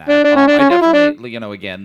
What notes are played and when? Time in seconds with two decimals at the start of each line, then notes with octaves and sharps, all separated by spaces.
0.09 D4
0.24 D4
0.36 C#4
0.48 D4
0.59 C#4
0.70 F4
0.82 E4
0.94 D4